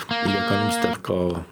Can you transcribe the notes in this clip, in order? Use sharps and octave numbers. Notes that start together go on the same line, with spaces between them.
A#3
A#3